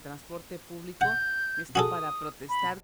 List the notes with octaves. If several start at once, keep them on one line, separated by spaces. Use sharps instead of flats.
F#5 G6
F#4 G#4 A4 D#6
B5